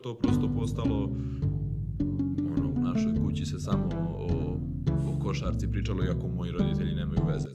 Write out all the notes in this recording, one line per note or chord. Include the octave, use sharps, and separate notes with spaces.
C#4
A1 G2 D3 B3
C#2 B2 C#4
A1 G2 D3
F#1 F#2 C#3 D4
C#4
D4
E1 E2 C#3 C#4
B3
A3
F#1 E2 D3
G1 G2 D3 G3
E3
E1 E2 C#3
C#2 C#3 E3
B1 A2
C#2 B2 E3
E1 D2 D3 G3
E1 E2 D3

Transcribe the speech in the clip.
to prosto postalo ono, u našoj kući se samo o, o košarci pričalo, iako moji roditelji nemaju veze